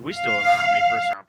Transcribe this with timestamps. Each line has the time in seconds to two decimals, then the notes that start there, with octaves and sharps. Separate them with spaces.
0.14 F5